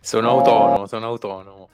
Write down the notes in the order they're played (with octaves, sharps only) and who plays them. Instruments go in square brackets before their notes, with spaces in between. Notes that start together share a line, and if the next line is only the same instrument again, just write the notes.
[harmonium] C#3 F3 A#3 C#4 E4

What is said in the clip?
sono autonomo, sono autonomo.